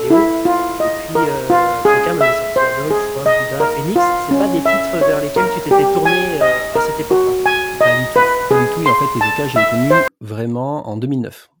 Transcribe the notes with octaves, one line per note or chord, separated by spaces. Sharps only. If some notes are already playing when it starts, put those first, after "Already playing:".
Already playing: A4
E4
F4
D#5
A#4
F4
G#4
E5
C5
G#4
D#5
A#4
F4
C#4
E5
C#5
A#4
G4
G#5
D#5
A#4
F#4
G#5
D#5
B4
G#4
C6
A5
E5
C5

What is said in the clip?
Léo. Et puis, Tonkam avait sorti Adolphe, je crois, Bouddha, Phoenix. C'est pas des titres vers lesquels tu t'étais tourné à cette époque-là? Pas du tout, pas du tout. Et en fait, Tezuka, je l'ai connu vraiment en 2009.